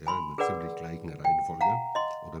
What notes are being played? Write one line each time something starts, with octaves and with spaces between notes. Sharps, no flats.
G#5 B5 C6
G#4 A#4 B4 D5 F#5
G5
F5 F#5 A#5
D#5 C6